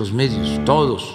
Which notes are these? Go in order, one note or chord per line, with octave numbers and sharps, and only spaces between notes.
D2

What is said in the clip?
los medios, todos,